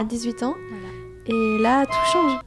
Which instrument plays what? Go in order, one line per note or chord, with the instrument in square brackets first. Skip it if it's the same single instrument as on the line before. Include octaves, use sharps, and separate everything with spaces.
[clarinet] F#4
D#6
[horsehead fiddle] E5 [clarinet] C6